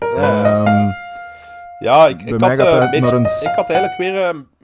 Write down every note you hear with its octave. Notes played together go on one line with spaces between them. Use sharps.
A#4
B4
D#5
F5
D#5
F#5
D#5
D#5
F5
F#5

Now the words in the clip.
Ja, ja, Ehm, ja. Ja, ik, ik, had, eh, beetje, een ik had eigenlijk weer een